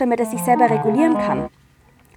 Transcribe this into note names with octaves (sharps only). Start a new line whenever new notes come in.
A3
F3
D#4
D3
C#3
B3
G#3
C#2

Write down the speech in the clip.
damit er sich selber regulieren kann.